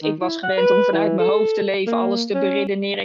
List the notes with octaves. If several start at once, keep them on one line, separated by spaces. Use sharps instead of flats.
D#3
E4
F#5
B4
E3
A4
A#3
C#4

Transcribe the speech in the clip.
Ik was gewend om vanuit mijn hoofd te leven, alles te beredeneren.